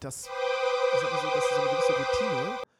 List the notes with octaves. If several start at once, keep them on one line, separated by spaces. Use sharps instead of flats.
B4 C5 G5 D6 D#6